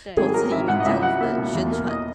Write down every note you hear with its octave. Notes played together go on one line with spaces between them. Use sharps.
G#1 G#4
F#3 A#4
G#1 E5
G#2 F#5
D#5
C#2 E5
F#3 F#5
A#3 E5
B2
E2
A#3
D#5